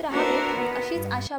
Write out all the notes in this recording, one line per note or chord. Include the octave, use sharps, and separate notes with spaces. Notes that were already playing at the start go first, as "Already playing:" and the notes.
B3 D4 E4 F#4 A#4 C5
D#3 B3
G2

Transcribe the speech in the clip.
राहावे अशीच आशा